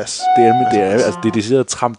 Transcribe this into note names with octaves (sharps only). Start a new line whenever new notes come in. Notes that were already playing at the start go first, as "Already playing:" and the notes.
F#5
F3